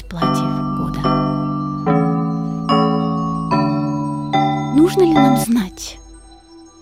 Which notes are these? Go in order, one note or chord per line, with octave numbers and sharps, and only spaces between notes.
D3 G3 B3 D4 D6
D3 G3 B3 D4 D6
E3 A3 C#4
E3 A3 C#4 C#6
D3 A3 D4 B5
D3 A3 D4 G5
D3 A3 D4 G5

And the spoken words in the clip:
платьев года. Нужно ли нам знать,